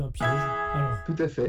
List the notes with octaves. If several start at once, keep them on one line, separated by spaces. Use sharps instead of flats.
E3 G#4 E5 G#6